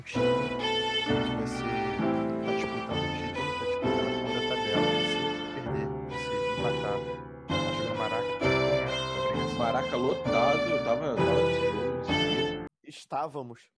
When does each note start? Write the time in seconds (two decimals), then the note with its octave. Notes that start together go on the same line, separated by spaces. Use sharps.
0.14 B1 B2 A3 C4 E4 B4
0.61 A4
1.06 C2 B2 A3 D4
1.53 G4
1.99 A2 E3 G3 C4 E4
2.44 G4
2.90 G1 F2 D3 A4
3.36 B4
3.82 B1 B2 G3 C4 E4 A4
4.28 A4
4.74 G1 G2 F3 A3 D4
5.66 D2 C3 G3
6.12 B4
6.57 D2 C3 E3
7.49 G1 G2 E3 C5
7.96 B4
8.41 C2 C3 G3 C4 E4 D5
8.88 C5
9.33 E2 D3 A3 C5
9.80 C5
10.25 C2 B2 A3 D4 D5
11.17 F2 C3 E3 G3 B4
12.09 A1 G2 D3 F3 A4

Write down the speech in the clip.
time que você tá disputando o título, tá disputando a ponta da tabela, você perder, você empatar. Tá jogando Maraca, tem que ganhar, é obrigação. Maraca lotado, eu tava, eu tava nesse jogo nesse dia. Estávamos.